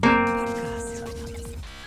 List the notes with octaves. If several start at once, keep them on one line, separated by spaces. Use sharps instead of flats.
A#3 C4